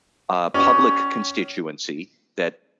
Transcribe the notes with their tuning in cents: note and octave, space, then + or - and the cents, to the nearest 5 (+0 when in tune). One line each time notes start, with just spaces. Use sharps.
C#4 +10 G4 -40 D5 +25